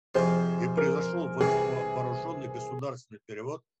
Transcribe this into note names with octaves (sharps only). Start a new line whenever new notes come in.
F2 C3 F3 G#4 C5
A#4
C2 C3 E3 G#4